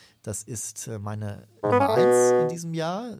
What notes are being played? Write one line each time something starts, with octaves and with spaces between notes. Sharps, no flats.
G#2
B3
C#4
A3
B2